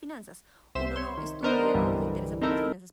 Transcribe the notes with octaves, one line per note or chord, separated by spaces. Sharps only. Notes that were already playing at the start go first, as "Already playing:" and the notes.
C2 C5 E5 E7
C#5 C6
D#3
B3 D4 A#4 C5 D#5
C2 G2 D3 E3 G3
C4 D#4 E4 A4 A#4